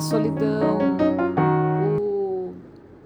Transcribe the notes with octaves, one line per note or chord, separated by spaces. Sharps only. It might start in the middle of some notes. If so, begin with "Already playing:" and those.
Already playing: D#3
D#4
F#2
C#4
F#3 D#4
C#4
F#2 D#4
F4
D#3 F#4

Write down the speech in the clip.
solidão, o,